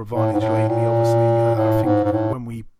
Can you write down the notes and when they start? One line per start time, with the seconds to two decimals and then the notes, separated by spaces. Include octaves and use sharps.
0.12 A2
0.33 G#2
0.40 A2
0.69 A#2
1.56 A2
1.84 G#2
2.04 G#2
2.13 A2